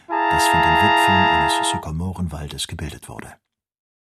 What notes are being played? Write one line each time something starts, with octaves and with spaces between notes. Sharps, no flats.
E4 G#4 F5 A5 A#5